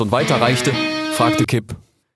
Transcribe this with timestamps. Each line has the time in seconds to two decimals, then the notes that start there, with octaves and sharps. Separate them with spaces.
0.20 C#2 A3
0.47 B2
0.74 D#4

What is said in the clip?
und weiter reichte, fragte Kipp.